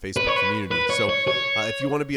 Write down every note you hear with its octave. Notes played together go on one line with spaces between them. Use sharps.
B4
C#5
B4
B4
C#5
C#5
C#5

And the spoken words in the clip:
Facebook community. So, uh, if you want to be